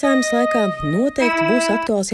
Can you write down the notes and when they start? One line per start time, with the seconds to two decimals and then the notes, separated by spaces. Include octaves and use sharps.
0.04 D#5
1.21 E4